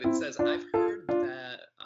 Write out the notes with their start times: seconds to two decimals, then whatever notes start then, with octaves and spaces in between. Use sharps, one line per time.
0.04 C4 E4
0.39 D4 F4
0.74 F4 A4
1.09 D4 F4